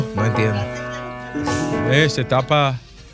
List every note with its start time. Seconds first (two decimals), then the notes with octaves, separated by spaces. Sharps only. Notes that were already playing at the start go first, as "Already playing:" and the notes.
Already playing: A3
0.18 B2
0.35 B2
1.35 D3
1.47 B2
1.60 E3
1.72 A3
1.85 A3